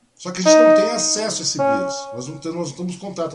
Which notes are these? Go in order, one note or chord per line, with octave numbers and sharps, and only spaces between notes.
D#4
C#4